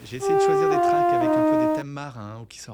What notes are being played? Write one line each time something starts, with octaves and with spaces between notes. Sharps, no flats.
G4
F4
D#4